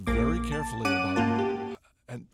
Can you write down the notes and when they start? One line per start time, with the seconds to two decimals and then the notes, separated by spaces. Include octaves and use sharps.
0.07 A#1 A#3 D6
0.52 A5
0.85 C#4 F#5 D6 F#6 D#7
1.16 G#2 A#3 F4 A5
1.39 G4